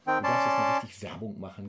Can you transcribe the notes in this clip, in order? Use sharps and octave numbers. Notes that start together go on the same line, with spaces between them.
D#3 C4 G5
C#4 D5 A5 C6